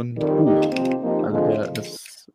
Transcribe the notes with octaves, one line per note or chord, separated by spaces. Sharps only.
F2 D#3 G3
F2 D#3 A#3 D#4 G4
C3 F3 C4
F3 A#3 D#4 G4
F2 D3 F3 G#3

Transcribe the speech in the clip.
ein Buch. Also der, das